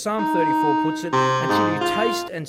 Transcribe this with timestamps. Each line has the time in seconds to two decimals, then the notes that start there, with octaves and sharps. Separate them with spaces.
0.19 D#4
1.13 C3
1.49 G#2
1.81 F4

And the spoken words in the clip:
Psalm 34 puts it, until you taste and